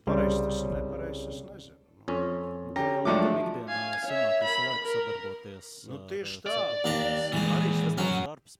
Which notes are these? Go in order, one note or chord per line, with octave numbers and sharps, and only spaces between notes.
C2 C#3 G3 C5
F2 C#4
C#4 G4 A#5
G#2 F3 F#3 A3 D4 D6
F5 G#5
C#5 E5
A#4 B5
A#4
D5
D#2 D4 A#5
A#2 D#3 E3 G#3
F#2 F#3 C#4 F#5